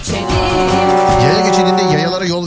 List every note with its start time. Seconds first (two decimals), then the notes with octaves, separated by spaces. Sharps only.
0.12 A#2 F#3
0.68 G3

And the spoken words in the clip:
içelim Yaya geçidinde yayalara yol